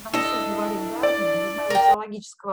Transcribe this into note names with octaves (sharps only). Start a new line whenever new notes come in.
D4 E4 A4 D#5
D5
A#4 G5